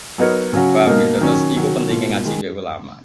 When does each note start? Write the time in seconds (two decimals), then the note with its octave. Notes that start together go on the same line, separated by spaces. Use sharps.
0.18 F#3 B3 D#4 A#4 C#5
0.53 C#3 F#3 C#4 F#4
0.86 B2 A#3 D#4 A#4
1.21 D#3 F#3 C#4
1.56 D#3 F#3 C#4 F#4 C#5
1.90 B2 A#3 F4
2.25 D#3 G#3